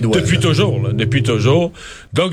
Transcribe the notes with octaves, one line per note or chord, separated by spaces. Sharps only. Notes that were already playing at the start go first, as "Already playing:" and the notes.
A2 C3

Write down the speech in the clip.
doigts. Depuis toujours, depuis toujours. Donc,